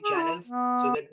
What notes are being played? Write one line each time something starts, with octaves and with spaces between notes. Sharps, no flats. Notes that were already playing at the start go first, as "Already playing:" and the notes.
G#4
E4
B3